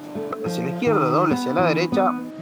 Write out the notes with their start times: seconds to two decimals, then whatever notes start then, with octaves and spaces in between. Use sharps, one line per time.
0.15 A3
0.46 F3
0.86 D#3
1.31 B3
1.58 E3
1.92 B3